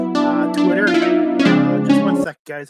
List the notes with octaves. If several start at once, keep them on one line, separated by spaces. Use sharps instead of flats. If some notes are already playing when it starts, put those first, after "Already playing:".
Already playing: F#3 B3 E4
D4
D4
F4
E4
D#4
C#4
C#3 F3 G#3 C4 D4
C#4